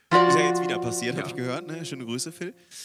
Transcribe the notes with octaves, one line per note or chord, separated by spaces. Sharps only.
F3 F4 F#4 D5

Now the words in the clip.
ist ja jetzt wieder passiert, habe Ja. ich gehört. Ne? Schöne Grüße, Phil.